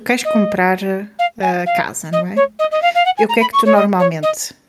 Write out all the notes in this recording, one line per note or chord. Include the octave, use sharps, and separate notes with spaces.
D#5
F5
G#5
F5
D#5
C#5
D#5
D#5
F5
F5
F#5
G#5
A#5
B5
C#6
C#5
D#5
C#5
D#5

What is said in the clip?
queres comprar a casa, não é? E o que é que tu normalmente